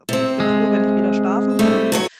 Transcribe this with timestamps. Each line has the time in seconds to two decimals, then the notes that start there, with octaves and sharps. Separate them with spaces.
0.09 C3 C4
0.40 G#3
1.59 C3 G3 A3
1.92 G2 F#3 C#5